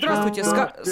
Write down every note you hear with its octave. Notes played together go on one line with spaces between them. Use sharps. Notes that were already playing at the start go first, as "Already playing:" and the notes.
G#3
G#3